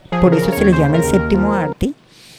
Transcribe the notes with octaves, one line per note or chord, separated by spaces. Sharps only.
F3 G#4
C#3
A#4
C#3
D#2 C#5
C#3 C5
C#3
A#4
D#2
A#4
D#2
F3